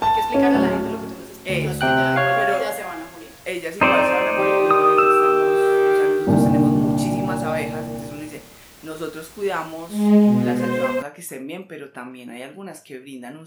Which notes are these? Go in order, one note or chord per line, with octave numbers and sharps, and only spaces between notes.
A5
C#4
D1
D2
C3 G5 F#6
C#5 F5
F2 C4 D#4 C5 D5
D#3 G4
D#6
E6
C2 A#2 D3 D#3
G#3
B2
C5